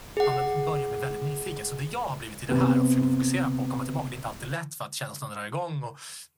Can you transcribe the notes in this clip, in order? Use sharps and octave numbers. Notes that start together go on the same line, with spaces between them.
G#4 F#5
C3 B3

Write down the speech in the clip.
Ja, men börja med väldigt nyfiken. Så det jag har blivit i det här och försöker fokusera på och komma tillbaka. Det är inte alltid lätt för att känslan drar igång och